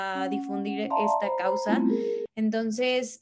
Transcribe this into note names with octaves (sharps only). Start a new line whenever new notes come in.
C#4 F#5
D5 E5 F5 A5 A#5 C6
C5 A#5 B5
G3 A3 B3 C4 E4 F4
G#4 A#4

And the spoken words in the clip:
difundir esta causa. Entonces,